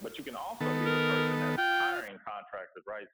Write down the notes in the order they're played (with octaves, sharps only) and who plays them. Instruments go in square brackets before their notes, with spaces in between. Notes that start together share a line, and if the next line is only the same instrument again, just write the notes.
[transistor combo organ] D#3 B3 A4
[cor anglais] A#4
[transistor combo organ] F4 [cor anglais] G5